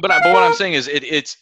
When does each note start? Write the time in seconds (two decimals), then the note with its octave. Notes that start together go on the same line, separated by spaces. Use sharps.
0.10 F#5
0.21 F5
0.33 A#4